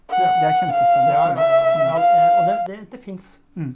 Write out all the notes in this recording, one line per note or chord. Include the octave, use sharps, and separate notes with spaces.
F#5
F5
E5
F5